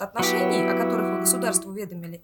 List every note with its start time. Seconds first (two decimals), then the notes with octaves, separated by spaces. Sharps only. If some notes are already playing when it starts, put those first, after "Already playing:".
0.19 F#3 B3 E4 G4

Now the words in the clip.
отношений, о которых вы государство уведомили,